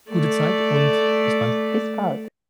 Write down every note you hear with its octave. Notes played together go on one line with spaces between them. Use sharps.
A3 D5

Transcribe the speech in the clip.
Gute Zeit und bis bald. Bis bald.